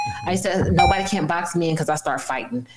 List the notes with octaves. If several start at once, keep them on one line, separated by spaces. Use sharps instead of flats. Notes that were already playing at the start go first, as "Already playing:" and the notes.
Already playing: G#5
G5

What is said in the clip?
Mm-hmm. I said, nobody can't box me in because I start fighting.